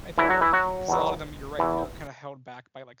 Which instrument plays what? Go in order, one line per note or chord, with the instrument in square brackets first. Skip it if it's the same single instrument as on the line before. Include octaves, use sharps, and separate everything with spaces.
[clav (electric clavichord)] E2 D3 E3 F#3 E4
F#3 F#4
E3 E4
F#3 F#4
E2 B2 F#3
E2 E3